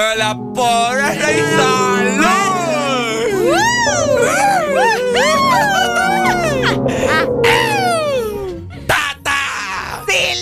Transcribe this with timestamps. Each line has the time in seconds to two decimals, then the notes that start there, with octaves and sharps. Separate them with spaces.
0.15 B2
0.38 G#3
0.61 G#3
0.84 G#3
1.06 E3
1.28 D3 A4
1.51 G3
1.73 G3
1.95 A3
2.19 A3
2.41 C#3
2.63 B3
2.86 C#3
3.09 D#4
3.30 C#2
3.53 B2
3.76 C4
3.86 D5
3.99 D2 C#5
4.22 D2
4.43 F3
4.67 G3
4.88 G3
5.11 E2
5.34 D2 D5
5.56 F#3
5.79 A#3
6.01 F3
6.24 C#2
6.46 C3
6.69 C#2 C#5
6.86 C5
6.92 A3
7.03 C5
7.14 C#3
7.20 B4
7.36 C2 A#4
7.60 A#2
7.82 A#2
8.04 G#3